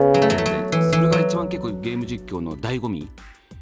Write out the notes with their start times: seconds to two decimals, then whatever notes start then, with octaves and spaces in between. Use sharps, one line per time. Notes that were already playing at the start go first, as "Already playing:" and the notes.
Already playing: C#3 B3
0.14 F#3
0.22 A3
0.30 F#3
0.38 A3
0.46 F#3
0.72 E3
0.93 E3
1.12 F#3